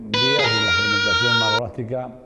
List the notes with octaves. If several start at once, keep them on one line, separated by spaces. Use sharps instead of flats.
B4
G#4
A#4